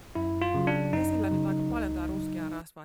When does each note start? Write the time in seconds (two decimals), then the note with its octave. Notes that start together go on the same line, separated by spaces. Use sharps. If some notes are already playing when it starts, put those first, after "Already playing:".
0.15 F#2 E4
0.42 F4
0.54 C#3 F#3
0.67 D4
0.93 F#2 D#4
1.31 C#3 F#3
1.70 C#2
2.08 C#3 F#3